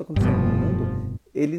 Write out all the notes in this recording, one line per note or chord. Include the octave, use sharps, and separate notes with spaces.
F1 G2 B2 F3